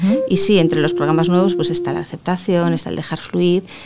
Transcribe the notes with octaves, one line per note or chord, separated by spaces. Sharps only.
C5
G4
F4
C4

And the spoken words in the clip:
Y sí, entre los programas nuevos pues está la aceptación, está el dejar fluir